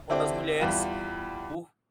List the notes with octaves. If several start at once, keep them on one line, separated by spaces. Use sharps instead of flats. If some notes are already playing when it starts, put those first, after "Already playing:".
D3 C4 E4 G4 D5
E2 G3 F4